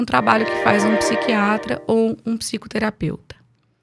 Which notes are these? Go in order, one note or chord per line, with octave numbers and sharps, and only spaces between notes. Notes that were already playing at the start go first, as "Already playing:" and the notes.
D#4 F4 G4 A#4 D5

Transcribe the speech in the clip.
o trabalho que faz um psiquiatra ou um psicoterapeuta.